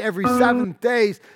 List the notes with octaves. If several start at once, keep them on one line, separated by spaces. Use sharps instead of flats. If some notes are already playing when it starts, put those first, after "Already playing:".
B3 D#6
B3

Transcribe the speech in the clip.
every seventh days